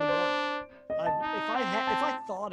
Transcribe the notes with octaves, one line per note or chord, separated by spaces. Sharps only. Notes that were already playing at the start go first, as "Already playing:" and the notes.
Already playing: D4 D5
C5
D#5
A5
D#4
C4
A5